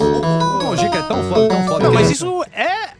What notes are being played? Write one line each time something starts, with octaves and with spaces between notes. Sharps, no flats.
D2
E3
B4
C#5
F4
D#4
F#2
A3
F#3
D5
B1
E2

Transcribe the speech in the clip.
O, o, o, Pô. o Mojica é tão foda, tão foda. Não, que mas ele- isso é.